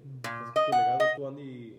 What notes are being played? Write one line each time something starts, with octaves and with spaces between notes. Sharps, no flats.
A#2
D#5
F#5
D#5